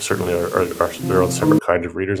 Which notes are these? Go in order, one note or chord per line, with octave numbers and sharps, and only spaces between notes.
C#3 F#3
E2
C3 F3
A2 D#3 D#4